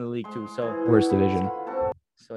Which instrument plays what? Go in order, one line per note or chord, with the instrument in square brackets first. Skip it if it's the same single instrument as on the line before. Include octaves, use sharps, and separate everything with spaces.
[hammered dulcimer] G#3 C6
E3 G#4
D3 F#4
B5
F4
C4 F#4 A4 A5